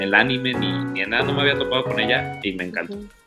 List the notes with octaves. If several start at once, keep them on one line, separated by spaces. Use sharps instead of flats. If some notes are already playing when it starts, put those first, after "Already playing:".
Already playing: B4
B2 F#3 C#4
B2 F#3 C#4 G#4
B4
C#3 B3 D#5
F#5
F#5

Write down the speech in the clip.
el anime, ni, ni en nada, no me había topado con ella y me encantó.